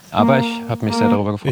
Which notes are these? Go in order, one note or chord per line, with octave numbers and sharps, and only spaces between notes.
A#3
A#3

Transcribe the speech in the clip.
Aber ich habe mich sehr darüber gefreut.